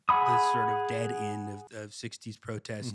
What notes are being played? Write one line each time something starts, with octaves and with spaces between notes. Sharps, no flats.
G#4 F#5 B5 D#6